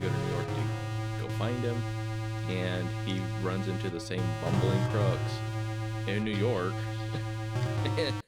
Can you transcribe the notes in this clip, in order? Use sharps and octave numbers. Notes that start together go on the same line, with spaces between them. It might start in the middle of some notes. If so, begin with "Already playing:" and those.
Already playing: A2 C#3
G#2
A2
A2
A2
C#3
G#2 B2
A2
B2
A2
A2
B2
A2
G#2